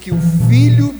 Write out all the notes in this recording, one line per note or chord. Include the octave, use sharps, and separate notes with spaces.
E3 F3
A#2 D#3 F#3 B3